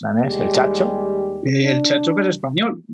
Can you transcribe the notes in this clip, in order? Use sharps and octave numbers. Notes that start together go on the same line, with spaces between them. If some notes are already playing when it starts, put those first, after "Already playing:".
D#2 G3 G#3 G4
D4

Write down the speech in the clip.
Danés, el Chacho. Y el Chacho, que es español.